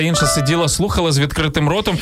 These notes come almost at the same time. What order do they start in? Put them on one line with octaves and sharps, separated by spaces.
D5 E6 F#6 D6 E5